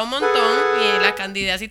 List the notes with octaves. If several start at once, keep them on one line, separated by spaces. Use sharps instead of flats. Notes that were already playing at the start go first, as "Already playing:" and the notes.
G#4 A4 B4 F#5 G#5